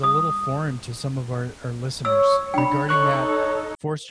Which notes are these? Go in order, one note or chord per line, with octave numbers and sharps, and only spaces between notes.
D#6
C#5 E6
D4 G5 B5
D#4 A4 C#5 C#6 F#6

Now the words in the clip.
a little foreign to some of our, our listeners regarding that forced